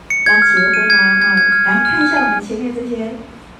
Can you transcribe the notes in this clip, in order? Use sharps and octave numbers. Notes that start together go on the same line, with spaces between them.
C#7
G#6
F6
F6
D#7
G#6
C#7
G#6
G#6
F6
G#5
F6
F6
G#5